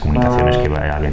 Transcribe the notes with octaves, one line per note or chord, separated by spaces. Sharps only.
B2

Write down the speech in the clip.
comunicaciones que había